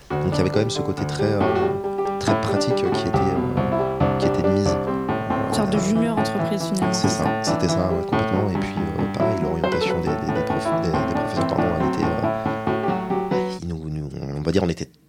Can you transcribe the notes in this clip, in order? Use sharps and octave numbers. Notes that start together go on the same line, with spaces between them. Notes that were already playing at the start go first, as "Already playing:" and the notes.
D2 F#4
D2 D4
G3
D3
D2
G3
A2 F#4
G4
F#4
G3
G3
G4
G3
A2 E4
G3
D4
G3
F#4
A2
C2 G4
B2
C2
E4
G3
C2 D4
G3 D4
G3 D4
C2 D4
G3 C4
A2
A2 C4
A2
E3
E3
A2
E3
E3
A2
A2
A2
E3 D4
E3
G3
A2
F#3
G2
G2
G2
F#3 E4
F#3
F#3 C5
B4
A4
F#3 B4
A2 A4
A2
B4
A2
E4
E3
A2 C4
A2 D4
E3 C4
A2 D4
F#3 C4
A2
A2 E4
A2
A2 F#4
G4
F#3 F#4
F#3 G4
F#3 B4